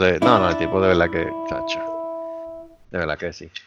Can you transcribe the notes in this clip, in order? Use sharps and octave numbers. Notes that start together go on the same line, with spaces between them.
D4 E4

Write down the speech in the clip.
eh, No, no, el tipo de verdad que, chacho. De verdad que sí.